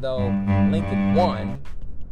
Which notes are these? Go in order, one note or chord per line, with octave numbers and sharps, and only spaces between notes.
G2
G2
G2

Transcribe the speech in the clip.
though Lincoln won,